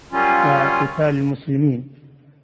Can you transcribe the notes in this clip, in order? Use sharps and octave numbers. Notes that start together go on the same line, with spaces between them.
F#3 G3 A#3 C#4 F4